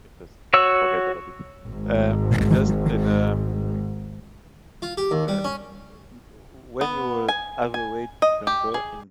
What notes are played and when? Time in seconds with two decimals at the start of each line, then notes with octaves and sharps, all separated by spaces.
0.54 F#4 C#5 E6
1.66 G#1 G#2
4.82 F4
4.97 G4
5.11 D#2
5.28 G3
5.44 C#4
6.81 B3
7.29 G#5
7.74 G#5
8.22 D#5
8.47 G4
8.74 G#4